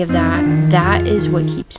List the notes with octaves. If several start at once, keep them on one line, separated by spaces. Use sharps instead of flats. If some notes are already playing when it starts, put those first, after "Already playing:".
F2 C4 D#4
D4 F4
D#3
F2 F4 G#4
D#3